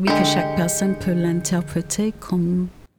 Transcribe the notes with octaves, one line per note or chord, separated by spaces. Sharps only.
D3 G#3 G4 G6 C#7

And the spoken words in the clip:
oui, que chaque personne peut l'interpréter comme